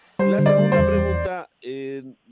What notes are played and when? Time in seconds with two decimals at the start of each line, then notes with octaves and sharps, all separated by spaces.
0.19 G3 C5
0.38 D3
0.46 D5
0.59 G3
0.72 C5
0.78 E2
0.98 E2